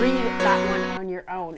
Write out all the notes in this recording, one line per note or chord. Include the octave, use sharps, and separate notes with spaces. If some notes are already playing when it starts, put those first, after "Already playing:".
Already playing: F#2 F#3 B3
F#2 F#3 B3 C#5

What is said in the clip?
read that one on your own.